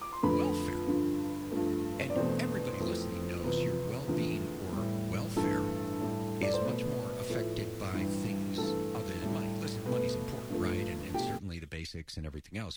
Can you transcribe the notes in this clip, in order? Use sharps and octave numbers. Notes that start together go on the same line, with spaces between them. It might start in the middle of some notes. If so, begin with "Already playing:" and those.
D6
C6
F2 D3 A3 B4 B5
G2 D3 F3
G2 F3 A3
D5
E2 B2 A3 C4 C5
F2 E3 A3
E2 C3 F3 B4
E2 D3 F3 A3
A2 G3
G2 E3 A3 A4
A2 G3
D5
C5
B2 A3 B4
A2 F3 A3
G2 E3 G3
G2 E3 A3 A4
A2 G3
B2 A3 B4
G2 F3 A3
B2 A3 G4 G5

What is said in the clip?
welfare. And everybody listening knows your well being or welfare is much more affected by things other than money. Listen, money's important, right? And, and certainly the basics and everything else.